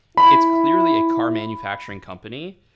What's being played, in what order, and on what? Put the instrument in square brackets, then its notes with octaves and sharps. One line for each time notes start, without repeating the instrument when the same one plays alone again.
[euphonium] E4 [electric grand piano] B5